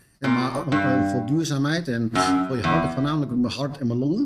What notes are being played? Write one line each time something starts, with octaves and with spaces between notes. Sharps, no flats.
A#2
G2
F#2
E2